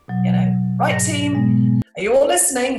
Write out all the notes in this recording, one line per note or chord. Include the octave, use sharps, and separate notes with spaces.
B2 F#3
G#2 A#6
B2 G#3 B3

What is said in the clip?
You know, right team, are you all listening?